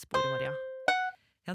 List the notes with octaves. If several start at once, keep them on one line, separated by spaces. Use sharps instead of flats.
C5
F#5